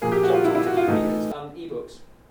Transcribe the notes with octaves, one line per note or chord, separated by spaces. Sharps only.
A#2 F3 A#3 G#4
G4
F#4
F4
E4
E4
F#4
F4
A2 E3 A3 D#4